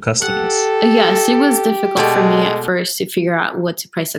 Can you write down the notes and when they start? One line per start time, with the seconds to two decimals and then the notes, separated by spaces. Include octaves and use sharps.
0.22 G4 A4 F#5
1.97 B2 G#3 A3 D5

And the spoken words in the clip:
customers? Yes, it was difficult for me at first to figure out what to price a